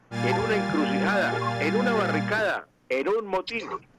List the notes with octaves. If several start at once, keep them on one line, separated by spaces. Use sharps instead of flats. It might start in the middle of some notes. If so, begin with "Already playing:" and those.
A#2 G3 F5 G#5 A6